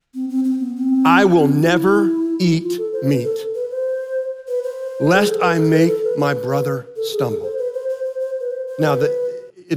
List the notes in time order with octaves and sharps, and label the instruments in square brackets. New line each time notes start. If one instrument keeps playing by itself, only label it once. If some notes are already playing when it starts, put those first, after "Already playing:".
[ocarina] C4
C4
C4
B3
C4
C4
F4
E4
F4
A4
C5
B4
A4
B4
C5
B4
C5
G#4
A4
B4
A4
B4
A4
B4
B4
A4
G#4
A4
C5
B4
C5
C5
C5
C5
B4
C5
C5
B4